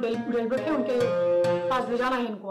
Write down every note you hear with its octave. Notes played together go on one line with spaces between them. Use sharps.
A#3
G#3
F3
F3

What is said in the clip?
डेल, डेलब्रिक है, उनके पास ले जाना है इनको,